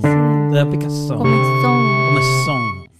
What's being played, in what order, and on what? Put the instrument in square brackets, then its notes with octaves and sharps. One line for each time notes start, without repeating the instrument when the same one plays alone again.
[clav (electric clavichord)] D3 D4
[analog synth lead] C3 [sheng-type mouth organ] C#6